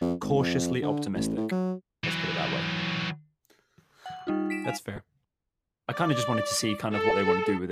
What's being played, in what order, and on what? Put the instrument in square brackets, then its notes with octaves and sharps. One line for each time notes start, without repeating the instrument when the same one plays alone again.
[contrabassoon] F2
G#1
F2
D3
A1
A2
F#3
[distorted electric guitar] E3 F#3
[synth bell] F#5
G3 D#4 F4
B6 D7 E7
F5 G#5
[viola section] D5
A4